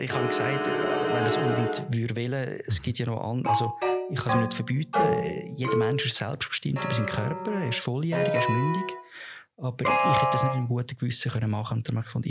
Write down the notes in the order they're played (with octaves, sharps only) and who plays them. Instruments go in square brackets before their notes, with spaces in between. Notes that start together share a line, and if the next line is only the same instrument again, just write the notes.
[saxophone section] F#2 D3 G#3 A3 D#4 F#4
[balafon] E4 G#5 A#5 C#6
F#4 D5 D#5 F#5 A#5
F#3 A#3 C5 G5 C6 C#6
F3 G#3 A4 A#4 G#5 D6
E4 A4
[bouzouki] F#3 G3
C#3 D#4 B4
E4 F#4 B4
[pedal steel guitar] C5 D5 E5 G#5 A#5